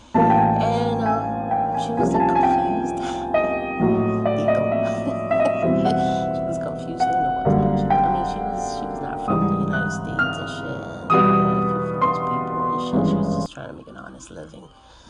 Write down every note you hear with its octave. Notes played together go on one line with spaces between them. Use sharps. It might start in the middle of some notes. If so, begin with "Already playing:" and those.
A1 A2 F#3 A#3 A5
G5
G#5
G#5
G5
G#5
C2 C3 F3 A#3 C#4 G#5
A5
G#5
G#5
G5
D#5
A#1 A2 F#3
D5
D#5
E5
E5
D#5
E2 B2 G3 C4 E4 E5
F#5
F#5
F#2 D3 G3 A#3
G5
G#2 E3 G3 D#6
F#6
F6
E2 B2 G3 B3 D#6
C6
G#1 G2 E3 G#3 C#4